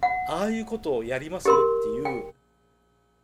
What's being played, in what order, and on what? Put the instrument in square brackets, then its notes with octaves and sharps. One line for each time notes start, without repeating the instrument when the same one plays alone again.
[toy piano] F#5
G4 A#4 C6
G5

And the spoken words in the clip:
ああいうことをやりますよっていう